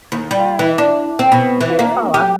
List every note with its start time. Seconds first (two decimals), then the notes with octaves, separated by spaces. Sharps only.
0.12 D#2
0.31 G3
0.59 E3
0.78 D4
1.19 C4
1.32 B2
1.61 E3
1.79 A#3
2.14 G4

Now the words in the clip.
Ai. Vamos é falar, isso.